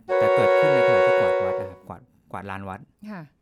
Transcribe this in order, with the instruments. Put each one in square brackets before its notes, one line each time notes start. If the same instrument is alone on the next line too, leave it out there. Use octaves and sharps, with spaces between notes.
[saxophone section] F#4 A#4 B4 C#5